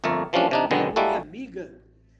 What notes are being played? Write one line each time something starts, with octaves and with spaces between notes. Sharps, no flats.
G1 F2 A3 A4 A#4
E3 F3 G3 C#4 D4
C3 D4 D#4
F#2 B2 D3 D#3 G#3 B3
G3 G#3 A#3 E4 F#4 A4